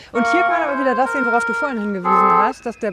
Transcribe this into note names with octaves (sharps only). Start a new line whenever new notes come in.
A#3 A#4 C#6
E4 G#5
C5
A#4
C4 G#4 A4